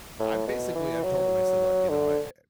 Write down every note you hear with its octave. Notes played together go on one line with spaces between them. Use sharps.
A2
B2
E3
F#3
D3